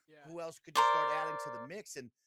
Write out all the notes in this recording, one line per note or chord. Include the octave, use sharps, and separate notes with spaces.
A#4 C5 D5